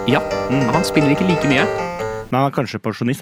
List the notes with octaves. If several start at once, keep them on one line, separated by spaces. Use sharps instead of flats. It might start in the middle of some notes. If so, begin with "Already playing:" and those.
Already playing: G2
D#3
G2 D5
D#3
A#4
G2 C5
D#3
A4
G2
A4
D#3
D#4
F4
A2 G4
F3
A2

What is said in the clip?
Ja, Mm. han spiller ikke like mye. Nei, han er kanskje pensjonist.